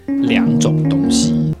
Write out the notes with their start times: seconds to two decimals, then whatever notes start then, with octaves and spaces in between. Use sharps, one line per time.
0.08 C#4
0.27 A#3
0.46 D#3
0.66 F4
0.85 C#4
1.04 A#3
1.23 D#3